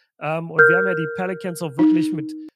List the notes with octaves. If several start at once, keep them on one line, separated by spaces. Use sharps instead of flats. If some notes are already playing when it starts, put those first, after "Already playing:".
A#4 F6 G6
D#4